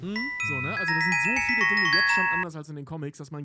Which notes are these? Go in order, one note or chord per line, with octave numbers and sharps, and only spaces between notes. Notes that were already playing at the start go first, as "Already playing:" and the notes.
B5 B6
E6 D#7
E6
G#6
A#5 A#6
B6
G#5 D#7
E7
G#5 C#7
B6
C#6 A#6
A#6
C#6
G#6
A#5 E7